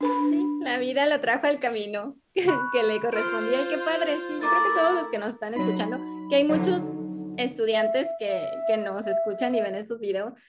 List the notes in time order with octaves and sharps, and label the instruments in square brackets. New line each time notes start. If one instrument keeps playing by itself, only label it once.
[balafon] D4 B4 B5
[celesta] B5 C#6 F#6
[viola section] F4 C5 [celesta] F6 D7
[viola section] A3 E4 A#4 [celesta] A#5 D6 A6
[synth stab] F#3 B5 [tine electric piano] D#4
[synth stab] F2 D3 F#3 [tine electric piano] D#4
[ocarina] E5
E5
E5
E5